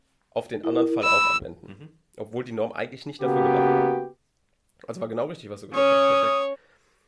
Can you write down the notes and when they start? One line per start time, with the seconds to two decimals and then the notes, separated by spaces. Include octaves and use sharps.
0.64 E4 A#4
1.03 B5 E6
3.21 C#3 A#3 B3 F#4 G4
5.74 C#4 C#5 D#6